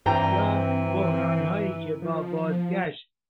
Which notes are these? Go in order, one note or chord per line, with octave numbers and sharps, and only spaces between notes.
G2 E3 C4 G5 A#5
F3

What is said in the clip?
یا بحران هایی که با بازگشت